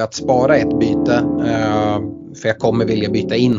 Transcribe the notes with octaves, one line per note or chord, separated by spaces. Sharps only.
E2 D3 A3 C4 E4
D2 C3 F#3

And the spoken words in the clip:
att spara ett byte, eh, för jag kommer vilja byta in